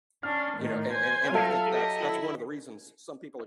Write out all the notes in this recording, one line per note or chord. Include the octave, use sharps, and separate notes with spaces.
C#4 D4 F6
A2 D#3
C5 G#5
F#3 F4 A4 E5 F5
G4 D#5
E4